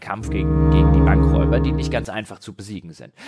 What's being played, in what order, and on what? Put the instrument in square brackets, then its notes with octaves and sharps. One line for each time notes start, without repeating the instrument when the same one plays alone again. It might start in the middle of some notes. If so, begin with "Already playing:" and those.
[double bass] C#2 D#3